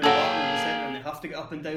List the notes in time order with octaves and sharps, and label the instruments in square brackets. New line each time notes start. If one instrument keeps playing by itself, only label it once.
[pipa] F#3 A4 [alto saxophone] A#3 [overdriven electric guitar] G#4 G5